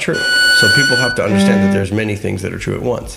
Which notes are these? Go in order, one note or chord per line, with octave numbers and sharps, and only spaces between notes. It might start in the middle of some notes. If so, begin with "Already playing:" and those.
F#6
G3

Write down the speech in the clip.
true. So people have to understand that there's many things that are true at once.